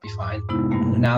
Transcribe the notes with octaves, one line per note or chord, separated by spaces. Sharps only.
F2 G#2
D6
C3 G#3 B3 D#4 E4
G2 B2 G3 A3 A#3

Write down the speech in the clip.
be fine. Mm. And now